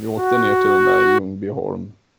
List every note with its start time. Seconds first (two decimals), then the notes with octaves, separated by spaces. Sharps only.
0.18 F#4